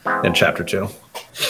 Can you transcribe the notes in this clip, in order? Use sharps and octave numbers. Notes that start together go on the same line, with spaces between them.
E3 G#3 B3 C4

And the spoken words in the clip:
in chapter two.